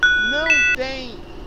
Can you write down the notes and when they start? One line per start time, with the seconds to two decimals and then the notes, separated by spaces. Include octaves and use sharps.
0.03 F#6
0.46 B6 E7